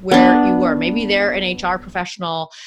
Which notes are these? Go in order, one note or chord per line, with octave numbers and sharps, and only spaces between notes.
B3 D4